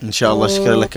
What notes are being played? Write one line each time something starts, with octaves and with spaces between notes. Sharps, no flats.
G3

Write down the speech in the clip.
إن شاء الله. شكرا لك